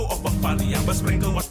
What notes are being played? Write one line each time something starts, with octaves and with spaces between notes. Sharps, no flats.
F2 G#2 D#3 G3 D#4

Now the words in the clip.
of een paria, besprenkel wat